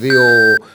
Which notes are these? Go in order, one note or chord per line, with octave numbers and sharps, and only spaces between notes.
G6
G6